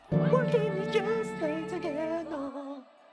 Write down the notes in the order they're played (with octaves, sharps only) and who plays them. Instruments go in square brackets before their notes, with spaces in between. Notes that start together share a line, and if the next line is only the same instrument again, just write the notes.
[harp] E2 D5 [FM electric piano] D3 F#3 A#3 [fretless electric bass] D#3 F3 [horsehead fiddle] A4